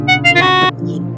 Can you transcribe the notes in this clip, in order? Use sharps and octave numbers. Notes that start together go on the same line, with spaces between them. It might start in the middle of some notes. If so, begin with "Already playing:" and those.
Already playing: C#3
F#5
F5
F4
F#4